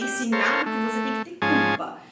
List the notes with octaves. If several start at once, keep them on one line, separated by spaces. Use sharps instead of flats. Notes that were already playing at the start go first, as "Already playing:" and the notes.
G4
A4 A#4 C5 C#5 F5
A3
G#2 F3 C#4 G#4 G#5 A5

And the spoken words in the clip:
ensinado que você tem que ter culpa.